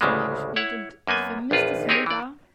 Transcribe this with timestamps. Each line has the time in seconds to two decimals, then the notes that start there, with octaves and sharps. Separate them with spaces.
0.01 A1 D2 C#3 G3 G#3
0.56 E4 C#5 F#5
1.07 F#2 A#3 B3 G#5
1.51 A#1 E2 F4 B4
1.89 C4 D#4 G4 G#4 A#4 C#5
2.06 E3 D5